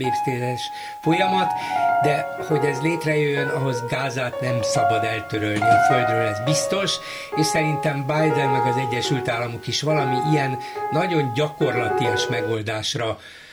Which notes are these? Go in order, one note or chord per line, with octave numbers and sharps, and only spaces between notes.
G#5
G#5
F#5
G#5
G#5
A#5
F#5
F5
F5
C#5
F#4
G#4
A#4
B4
A#4
C#5
C#5
C#5
F5
F5
F#5
D#5
C#5
G#4
G#4
A#4
G#4
F#4
G#4
F#4
G#4
G#4
F#4
F#4
G#4
B4